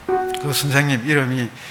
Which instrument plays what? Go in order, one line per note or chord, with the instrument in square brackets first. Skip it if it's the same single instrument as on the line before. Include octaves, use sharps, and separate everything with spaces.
[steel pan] F#4